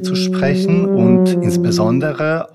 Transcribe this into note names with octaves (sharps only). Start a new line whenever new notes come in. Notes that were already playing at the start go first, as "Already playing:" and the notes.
Already playing: F#3
G3
F#3
F3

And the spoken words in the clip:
zu sprechen und insbesondere